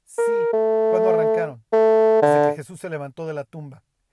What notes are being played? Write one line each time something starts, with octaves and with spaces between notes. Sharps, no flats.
A#4
A3
A3
D3